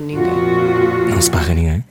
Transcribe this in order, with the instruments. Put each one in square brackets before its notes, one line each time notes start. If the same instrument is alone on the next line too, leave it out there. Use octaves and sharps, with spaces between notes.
[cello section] F2 A#2 F4 F#4